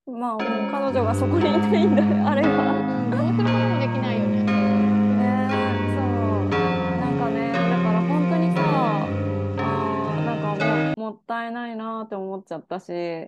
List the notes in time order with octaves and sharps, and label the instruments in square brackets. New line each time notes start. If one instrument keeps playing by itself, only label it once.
[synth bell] G#3 C#4 F4 C5
[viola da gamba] G2
[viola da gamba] G#2 [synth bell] G3 C#4 F4
[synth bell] D#3 G#3 C4 D#4 G#4
[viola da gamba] A#2
[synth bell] G3 A#3 F4 C5
[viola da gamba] G#2
[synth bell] C4 G4 C5
[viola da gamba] G2 [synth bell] A#3 F4 G#4 C5
[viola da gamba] F2 [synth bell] D#3 G3 C#4 G#4 C5
[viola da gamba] C#3
[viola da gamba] F3 [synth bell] C4 G4 A#4 C#5
[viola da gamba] F3
[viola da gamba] D#3 [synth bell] G#3 C#4 G#4 C5
[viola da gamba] G2
[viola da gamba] C#3 [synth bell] G3 C#4 G4
[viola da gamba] D#3
[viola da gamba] D#3 [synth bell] C4 D#4 A#4 C#5